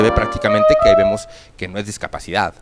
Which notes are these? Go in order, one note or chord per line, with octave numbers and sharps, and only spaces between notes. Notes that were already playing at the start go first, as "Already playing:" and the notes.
Already playing: G3 A#3 C#4 F4 D5
D#5
E5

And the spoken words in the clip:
ve prácticamente que ahí vemos que no es discapacidad,